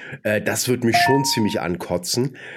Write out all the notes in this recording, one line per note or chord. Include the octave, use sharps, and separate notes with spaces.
F5
A6
A#5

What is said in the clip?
äh, das würde mich schon ziemlich ankotzen.